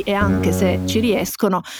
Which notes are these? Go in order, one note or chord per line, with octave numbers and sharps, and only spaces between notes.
F#2